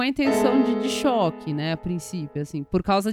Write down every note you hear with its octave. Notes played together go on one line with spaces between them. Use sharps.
G#3 B3 A4 D#5 E5